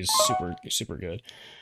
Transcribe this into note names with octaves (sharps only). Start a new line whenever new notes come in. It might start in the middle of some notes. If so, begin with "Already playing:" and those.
A5
C6
D#5
C#6
F#5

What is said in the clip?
is super super good.